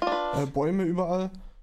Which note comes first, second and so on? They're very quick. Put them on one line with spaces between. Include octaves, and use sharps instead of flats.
F4 D4 B4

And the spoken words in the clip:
äh, Bäume überall.